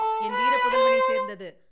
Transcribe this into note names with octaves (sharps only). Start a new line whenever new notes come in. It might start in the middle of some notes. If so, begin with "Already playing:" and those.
Already playing: A4
B4
C5